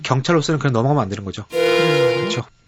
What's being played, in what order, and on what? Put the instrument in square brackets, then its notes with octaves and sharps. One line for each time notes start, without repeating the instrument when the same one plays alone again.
[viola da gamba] E3 F4 A#4 [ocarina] B4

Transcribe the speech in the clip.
경찰로서는 그냥 넘어가면 안 되는 거죠. 그래요. 그렇죠.